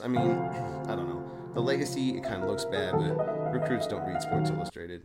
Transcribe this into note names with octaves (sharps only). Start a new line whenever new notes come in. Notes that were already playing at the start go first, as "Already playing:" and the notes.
D2 C3 F3 F5
C#2 C3 F3
E5
A#4
A#4
G#4
D#2 D#3 F#3 A4
B4
D#5
E5
F5
D#5
E5
F#5
F5
D#2 D#3 F#3 F5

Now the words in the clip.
I mean, I don't know. The legacy, it kind of looks bad, but recruits don't read Sports Illustrated.